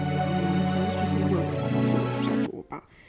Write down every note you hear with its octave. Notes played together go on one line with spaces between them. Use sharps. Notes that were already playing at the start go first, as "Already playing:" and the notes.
Already playing: F#2 D3 F#3 F#5
B2 A3 C#4 E5